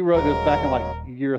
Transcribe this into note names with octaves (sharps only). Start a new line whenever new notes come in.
D#1 C#3 F#3 G#3 A#4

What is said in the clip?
wrote this back in like year